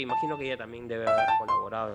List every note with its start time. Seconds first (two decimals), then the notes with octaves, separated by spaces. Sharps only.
0.09 A5
1.07 E5
1.18 G5
1.28 A5
1.48 C6